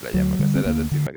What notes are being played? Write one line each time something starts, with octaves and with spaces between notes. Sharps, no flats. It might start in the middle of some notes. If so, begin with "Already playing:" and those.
D2 F#3
D3 G3
C4
D2 A#3
D3